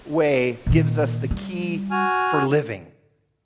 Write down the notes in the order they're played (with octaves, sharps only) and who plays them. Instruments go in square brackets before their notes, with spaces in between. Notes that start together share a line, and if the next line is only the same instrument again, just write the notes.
[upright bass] A#2 D#3
G3
[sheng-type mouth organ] F#4 G#5 F6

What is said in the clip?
way gives us the key for living.